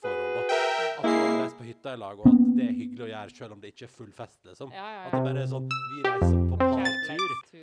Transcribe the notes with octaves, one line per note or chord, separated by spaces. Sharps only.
F#4 G#4 B4
A#4 E5 G5
G#3 A#3 E4 C7
A#3 B3 C#4
C3
E6
G4
F2
C4
A6
D6